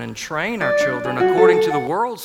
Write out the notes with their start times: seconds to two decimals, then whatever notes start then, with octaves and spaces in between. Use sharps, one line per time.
0.61 D5
0.81 D4
1.05 G#4
1.20 F#4
1.37 A4
1.53 A4
1.70 F#5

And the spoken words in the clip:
and train our children according to the world's